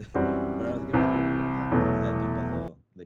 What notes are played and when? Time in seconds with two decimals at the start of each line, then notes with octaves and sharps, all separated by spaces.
0.14 F#2 E3 G3 C4 F#4
0.93 C2 C3 E3
1.72 E2 B2 F#3 A3
2.52 E3